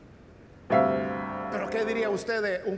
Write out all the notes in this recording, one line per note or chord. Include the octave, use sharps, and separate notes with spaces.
D2 G2 C3 E5 F5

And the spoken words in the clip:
Pero ¿qué diría usted de un